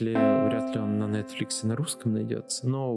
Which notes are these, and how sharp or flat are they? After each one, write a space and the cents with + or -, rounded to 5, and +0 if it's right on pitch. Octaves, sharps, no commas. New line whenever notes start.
C4 +0 E5 +10